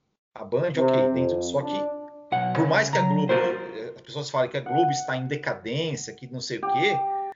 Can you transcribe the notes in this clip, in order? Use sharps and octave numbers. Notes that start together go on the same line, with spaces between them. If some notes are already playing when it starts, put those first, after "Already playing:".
C3
F2
D4
B1 F#5
C#3
F#3 A#5
F4 F#4 A#4 C5
F#5
G4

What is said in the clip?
a Band, ok, tem só que por mais que a Globo, é, as pessoas falem que a Globo está em decadência, que não sei o quê,